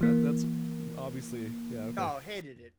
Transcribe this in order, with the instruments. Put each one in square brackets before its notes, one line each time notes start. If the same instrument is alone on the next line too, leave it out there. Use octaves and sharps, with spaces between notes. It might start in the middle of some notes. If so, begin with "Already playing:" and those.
[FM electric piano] E3 A#3